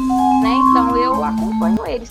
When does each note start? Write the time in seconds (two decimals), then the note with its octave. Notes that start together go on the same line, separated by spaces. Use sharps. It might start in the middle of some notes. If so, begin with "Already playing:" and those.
Already playing: C4
0.10 F#5
0.19 G#5
0.32 C4
0.45 C#6
0.53 C6
0.60 C#6
0.72 E4 C6
1.12 A3
1.52 A3